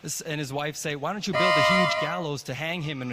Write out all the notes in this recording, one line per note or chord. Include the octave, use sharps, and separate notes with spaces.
D#5 F5 B5 C6 D6